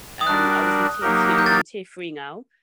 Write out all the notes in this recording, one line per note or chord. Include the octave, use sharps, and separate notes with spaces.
D#6
G3 D4 F#4 A#4 D5 F#6
F#3 A#3 D#4 G4 A#4
G6
A6